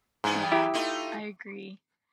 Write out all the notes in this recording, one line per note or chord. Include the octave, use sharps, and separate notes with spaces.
E2 G#2 E3 B3
E4 G4
A3 D#4 F4